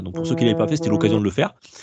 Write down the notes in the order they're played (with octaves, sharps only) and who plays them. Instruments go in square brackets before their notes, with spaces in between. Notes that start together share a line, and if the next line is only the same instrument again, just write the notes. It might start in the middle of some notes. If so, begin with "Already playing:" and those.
[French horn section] E3
E3